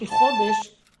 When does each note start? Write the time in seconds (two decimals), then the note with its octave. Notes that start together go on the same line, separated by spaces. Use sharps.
0.13 A5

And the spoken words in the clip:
לי חודש